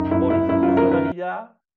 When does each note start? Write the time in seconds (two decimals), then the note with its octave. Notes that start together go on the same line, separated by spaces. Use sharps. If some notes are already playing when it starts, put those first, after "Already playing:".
Already playing: C#2 F#2 D#4
0.11 F#2 E4
0.30 F#2 E4
0.49 F#2 E4
0.63 F4
0.68 F#2
0.77 A#4
0.86 D#3
0.91 B4